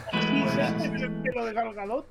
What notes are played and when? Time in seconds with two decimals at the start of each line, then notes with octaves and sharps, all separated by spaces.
0.13 E2 F#3 G#3 A3 E4 B4